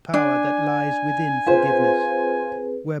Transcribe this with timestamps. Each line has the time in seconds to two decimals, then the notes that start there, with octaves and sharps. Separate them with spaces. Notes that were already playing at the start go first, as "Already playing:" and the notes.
0.14 D4 G#5
1.47 C4 F4 G#4 B4 C5